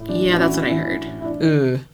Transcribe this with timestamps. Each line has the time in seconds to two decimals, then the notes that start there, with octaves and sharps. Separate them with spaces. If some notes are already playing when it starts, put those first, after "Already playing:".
Already playing: A2
0.09 E3 D4
0.28 A2 F#4
0.38 C#4 E4
0.48 E3
0.67 A2 C#4 E4
0.86 E3
1.06 A2
1.21 E4
1.25 E3 D4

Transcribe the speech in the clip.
Yeah, that's what I heard. Ooh.